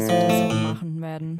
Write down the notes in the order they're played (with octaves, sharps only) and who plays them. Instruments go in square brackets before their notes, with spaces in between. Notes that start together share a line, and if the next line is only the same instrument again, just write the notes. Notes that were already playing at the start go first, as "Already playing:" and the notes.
Already playing: [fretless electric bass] A2
[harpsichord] F3
A3
A2